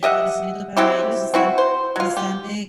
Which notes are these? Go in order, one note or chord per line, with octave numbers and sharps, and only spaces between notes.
G4 D#5 E5 F#5
F#3 C4 E4 G4
C4 E4 F#4
C5
F#3 F4
G4